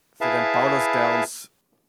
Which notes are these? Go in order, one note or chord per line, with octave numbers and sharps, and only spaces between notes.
E4 G#4 B4 E5 F5 A5